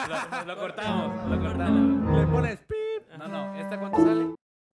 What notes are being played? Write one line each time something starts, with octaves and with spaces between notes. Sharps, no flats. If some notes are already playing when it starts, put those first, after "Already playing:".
G#2 F#3 A3
F1 D#2 F#3 A3 C4
C3 G3 A3 C#4
A#1 E2 C3 D#3 E3 C4
G3
E3 A4 A5